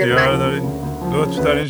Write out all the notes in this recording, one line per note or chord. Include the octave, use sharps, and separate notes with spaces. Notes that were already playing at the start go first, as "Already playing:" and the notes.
Already playing: A#4
D2
F3
C#3
D2
D2
F3
C#3
D2 B4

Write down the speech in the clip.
من. دارین. لطف دارین